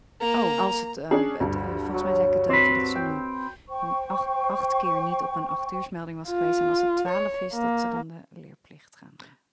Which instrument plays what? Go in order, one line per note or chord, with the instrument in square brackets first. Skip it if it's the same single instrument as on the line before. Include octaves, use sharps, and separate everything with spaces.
[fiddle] A#3 [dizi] A#5
[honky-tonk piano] C#4 D4 G#4
D2 G2
[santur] F#3
[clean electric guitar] C4 B4
[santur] G5
[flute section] C5 G5 C#6
[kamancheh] F4
C#5
A#3